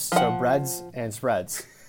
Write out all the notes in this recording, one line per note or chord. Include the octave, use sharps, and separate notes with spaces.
F3 F#5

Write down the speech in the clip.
So breads and spreads.